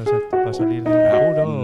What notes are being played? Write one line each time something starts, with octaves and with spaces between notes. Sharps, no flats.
G#4
F#4
E4
D#4 D#5
F#4